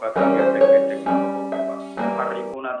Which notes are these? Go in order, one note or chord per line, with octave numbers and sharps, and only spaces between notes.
E3 G3 C#4 A#4
C5
C#5
G3 C#4
E5
E3 G3 A#3